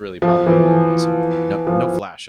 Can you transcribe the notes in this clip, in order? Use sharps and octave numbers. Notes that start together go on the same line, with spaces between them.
F3
E3
F3